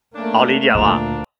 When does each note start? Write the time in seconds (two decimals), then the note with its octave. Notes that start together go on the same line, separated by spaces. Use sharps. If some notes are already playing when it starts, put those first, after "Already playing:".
0.14 A3 A#3 C#4 D4
0.75 D2 A#2 A#3 D4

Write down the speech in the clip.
好理解吧？